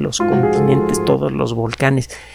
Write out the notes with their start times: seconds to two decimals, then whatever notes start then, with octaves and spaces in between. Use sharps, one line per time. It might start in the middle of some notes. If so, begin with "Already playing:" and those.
0.19 G#2 F4
0.32 F3 F#4
0.43 G#4
0.55 G#2 A4
0.72 F3
0.90 G#2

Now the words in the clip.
los continentes, todos los volcanes,